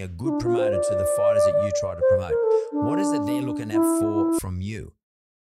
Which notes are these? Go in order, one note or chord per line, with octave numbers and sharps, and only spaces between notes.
E4
D4
F4
C5
D5
C5
A#4
A4
D4
E4
E4